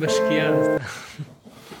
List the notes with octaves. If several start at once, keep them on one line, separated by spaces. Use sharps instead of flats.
A3 C5
D#3
C5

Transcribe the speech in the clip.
בשקיעה, אז אתה...